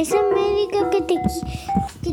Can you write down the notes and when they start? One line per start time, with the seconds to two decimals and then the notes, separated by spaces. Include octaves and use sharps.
0.11 G4 A#4 B4 F#5 E6
0.31 F4 F#4 A#4 F5 C6
0.79 E4 F4 B4 F#5 E6
1.16 F#5
1.69 G5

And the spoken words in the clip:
esa médica que te, que